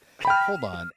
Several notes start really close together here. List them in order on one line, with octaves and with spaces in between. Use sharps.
B5 G5 F6